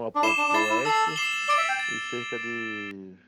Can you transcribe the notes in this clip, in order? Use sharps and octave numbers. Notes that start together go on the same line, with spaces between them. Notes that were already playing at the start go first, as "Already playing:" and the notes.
D4
E4 D6 C7 E7 G7
D4
D4
E4 A6 C7 G7
E4
A4 E6 A6 C7
D6 C7 E7 G7
D5 A6 D7 G7
E5
G5
A6